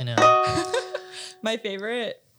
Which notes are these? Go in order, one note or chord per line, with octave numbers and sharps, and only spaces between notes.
F#4 D#5